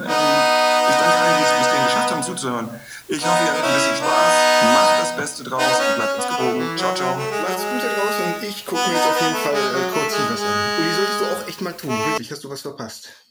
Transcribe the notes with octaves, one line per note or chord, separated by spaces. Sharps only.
B3 D#4
B3 D#4
D#4
C#4 E4
B3 D#4
B3 D#4
B3
C#4
C#4
B3
B3
A3
E3
F#3
F#3
A3
G#3
F#3
G#3
B3
B3 D#4
B3
A3
G#3
F#3
A3
G#3
G#3
A3